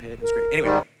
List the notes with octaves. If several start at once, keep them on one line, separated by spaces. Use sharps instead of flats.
A#4
G#2 D#3 G3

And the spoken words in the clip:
Pitt, and it was great. Anyway,